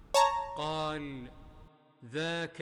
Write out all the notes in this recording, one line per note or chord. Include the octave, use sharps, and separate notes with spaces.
C#5 A5 A#5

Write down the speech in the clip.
قال ذاك